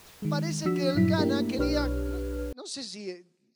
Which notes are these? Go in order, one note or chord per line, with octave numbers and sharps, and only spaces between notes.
D#3 G#3
F3 D4 F#4 E6 B6
G2 A#2 F#3 E4 B6
A3 A#3 D4 E4 G4 A#4
B1 D4 G4 B4 C#5 F6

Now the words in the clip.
parece que el Cana quería, no, sé si